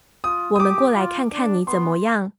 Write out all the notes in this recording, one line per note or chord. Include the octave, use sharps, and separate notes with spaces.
F4 D#6
D#6
G4 D6
F4
D4
B3 C6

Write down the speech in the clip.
我们过来看看你怎么样。